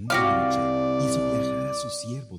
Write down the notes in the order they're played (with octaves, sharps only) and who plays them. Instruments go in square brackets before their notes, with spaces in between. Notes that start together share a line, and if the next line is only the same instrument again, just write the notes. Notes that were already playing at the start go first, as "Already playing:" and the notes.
[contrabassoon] C2 [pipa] F#4 G4 F5 [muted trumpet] D5